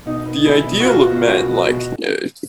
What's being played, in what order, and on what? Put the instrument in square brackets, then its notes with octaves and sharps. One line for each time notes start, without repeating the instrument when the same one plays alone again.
[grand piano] B2 D#4
B3
G#3 E4
B2
F#4
B2 F4
B3
G#3 F#4
B2
B2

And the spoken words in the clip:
the ideal of men, like uh,